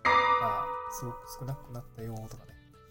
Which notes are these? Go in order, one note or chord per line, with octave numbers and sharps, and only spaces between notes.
B4 A#5 D6 D#6 A#6 C7